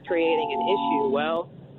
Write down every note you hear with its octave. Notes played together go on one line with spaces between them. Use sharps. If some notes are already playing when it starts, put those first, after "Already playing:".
C#4 G#5 A#5
A#3 G5 A5
F#4 F5 G5
A#3 G5 A5
C#4 A5 B5
A#3
A#3
G3